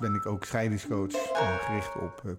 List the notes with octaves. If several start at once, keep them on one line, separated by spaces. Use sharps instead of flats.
E6
D4
C5 E5 F5
A#4 C#5 G#5 F#6 G6